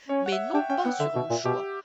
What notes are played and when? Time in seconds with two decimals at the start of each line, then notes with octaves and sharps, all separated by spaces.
0.09 C#4 C#5
0.26 F#5
0.32 E5
0.54 D4 G5
0.70 C#4 G5
0.85 B3 F#5
1.00 D3 E5
1.15 B2
1.30 A#2
1.45 B2 G4